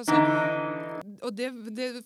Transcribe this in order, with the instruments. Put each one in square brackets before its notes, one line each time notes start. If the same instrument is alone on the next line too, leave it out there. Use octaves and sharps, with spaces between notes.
[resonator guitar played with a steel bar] D3 E3 D#4